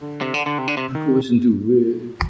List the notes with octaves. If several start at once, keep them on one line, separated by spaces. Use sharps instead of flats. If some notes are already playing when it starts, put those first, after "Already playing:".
Already playing: D3
C3
D3
D3
C3
D3
C3
D#3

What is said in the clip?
Aku wis